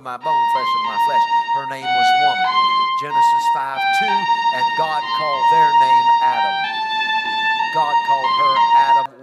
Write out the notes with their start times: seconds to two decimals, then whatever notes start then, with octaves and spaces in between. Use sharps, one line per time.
0.23 A#5
0.55 C6
0.87 A#5
1.83 F#5
2.47 C6
3.11 A#5
3.76 G5
4.08 A#5
5.03 C6
5.36 A#5
6.32 G5
6.64 A5
7.28 A5
7.60 A#5
8.24 C6
8.56 A#5